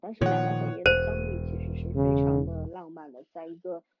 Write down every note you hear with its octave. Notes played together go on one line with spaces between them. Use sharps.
A#2 D#3 F3 C#5 F#5
E1 C5 D#7
C#3